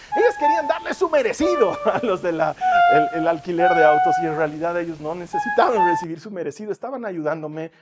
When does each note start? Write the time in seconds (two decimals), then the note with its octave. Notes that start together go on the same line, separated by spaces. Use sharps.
0.12 G#5
0.41 A5
1.42 D5
2.61 F#5
2.72 F5
3.59 F#5
5.33 G#5
5.76 A5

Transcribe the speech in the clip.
Ellas querían darle su merecido a los del el alquiler de autos y en realidad ellos no necesitaban recibir su merecido, estaban ayudándome